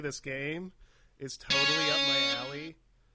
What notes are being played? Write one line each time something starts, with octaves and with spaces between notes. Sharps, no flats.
C#4 C#5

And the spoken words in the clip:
this game is totally up my alley